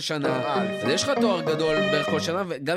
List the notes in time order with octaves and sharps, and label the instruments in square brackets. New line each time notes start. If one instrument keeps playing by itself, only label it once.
[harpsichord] D#3 [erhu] D#5
[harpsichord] G3
C#4
[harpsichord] A#3 [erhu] C#5
[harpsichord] D#3
[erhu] D#5
[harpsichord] G3
G2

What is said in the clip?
שנה. אה, אליפות. אז יש לך תואר גדול בערך כל שנה, וגם